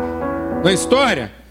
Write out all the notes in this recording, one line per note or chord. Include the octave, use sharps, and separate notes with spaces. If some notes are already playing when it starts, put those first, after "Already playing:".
Already playing: E2 B4
E3 C#4
E2